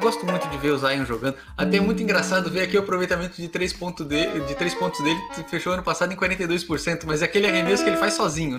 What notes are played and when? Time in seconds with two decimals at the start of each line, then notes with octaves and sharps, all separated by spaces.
0.01 D4 A#4 B4
0.28 D#3 B3 C#5 D5
0.42 C#4
1.60 F#3 D4 A4
4.13 E5
4.26 G#3
4.39 C#5
4.56 C4
4.75 A#4
4.92 B5
5.09 A#5
5.29 C#4
7.48 E4
7.66 B3
7.78 E4